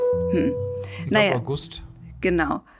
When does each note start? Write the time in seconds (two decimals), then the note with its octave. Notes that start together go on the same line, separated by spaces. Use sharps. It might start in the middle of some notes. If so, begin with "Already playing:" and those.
Already playing: B4
0.13 F2
0.35 C3
0.56 G2
0.77 G2
0.99 E3
1.20 E3
1.41 E3
1.63 E3
1.84 B2
2.06 C2
2.27 C2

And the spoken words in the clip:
Ich Naja. glaube August. Genau.